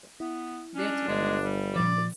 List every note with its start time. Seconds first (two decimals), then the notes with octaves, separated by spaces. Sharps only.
0.20 B3 E4
0.74 C#4 D4
1.08 G1 G#3
1.44 G3
1.76 A#2 F3 D5